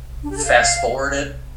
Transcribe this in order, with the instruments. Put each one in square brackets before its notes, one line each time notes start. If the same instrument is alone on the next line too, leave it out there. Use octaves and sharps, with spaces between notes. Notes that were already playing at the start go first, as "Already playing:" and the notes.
[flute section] D4
G4
A4
F5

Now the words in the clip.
fast forwarded